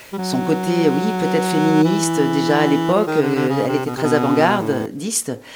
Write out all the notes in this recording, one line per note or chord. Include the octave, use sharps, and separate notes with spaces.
G3
F#3
E3
F3
D#3
D3
D3
C#3
C3
B2
C3
B2
A2